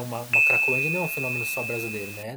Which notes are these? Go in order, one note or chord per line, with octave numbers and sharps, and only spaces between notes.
D#7 E7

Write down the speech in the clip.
Uma, uma Cracolândia não é um fenômeno só brasileiro, né?